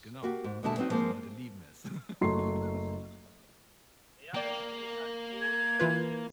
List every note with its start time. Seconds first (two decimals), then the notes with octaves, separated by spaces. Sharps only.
0.23 A#3 F#4 G4
0.44 G#2
0.63 D#2 B2 D3 G#3 E5 A5
0.77 F#3 B3 C4 D#4 F#4
0.90 F3 G#3 A#3 C4 C5
2.21 F#1 F#3 A3 C6 C#6 C7
4.34 A#3 D5 G5
5.41 G#6
5.79 E3 F4 B4